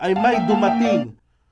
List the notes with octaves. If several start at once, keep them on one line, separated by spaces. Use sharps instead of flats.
A#3 F5 A5
E5 G5
F5 A5
E5 G5
D5 F5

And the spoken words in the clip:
ay may dumating